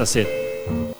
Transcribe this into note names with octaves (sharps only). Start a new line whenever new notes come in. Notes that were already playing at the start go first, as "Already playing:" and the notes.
A4 C5
G1 E2 A#3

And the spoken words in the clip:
a ser.